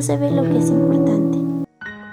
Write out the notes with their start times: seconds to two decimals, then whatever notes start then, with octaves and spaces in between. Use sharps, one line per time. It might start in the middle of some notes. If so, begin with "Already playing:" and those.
Already playing: B2 D3
0.30 E3
0.50 D4
0.70 C#4
0.91 C#4